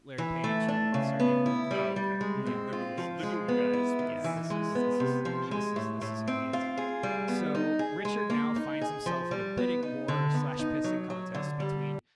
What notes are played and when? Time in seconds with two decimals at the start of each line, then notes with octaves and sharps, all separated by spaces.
0.18 E3
0.44 A3
0.68 D4
0.94 C#3
1.20 B3
1.46 E4
1.71 G3
1.96 G3
2.21 G#3
2.47 C4
2.73 F4
2.98 F3
3.23 G#3
3.48 B3
3.73 E4
3.99 D#3
4.24 E3
4.50 G#3
4.75 B3
5.00 C3
5.25 F3
5.51 G#3
5.76 A2
6.01 A2
6.28 C4
6.53 F4
6.77 G#4
7.03 G3
7.28 B3
7.55 D#4
7.79 G#4
8.05 G#3
8.30 A#3
8.56 D#4
8.81 G#4
9.06 F3
9.31 G3
9.57 B3
9.83 D#4
10.08 D3
10.34 B3
10.59 D#4
10.84 F#3
11.10 F#3
11.35 D3
11.60 G3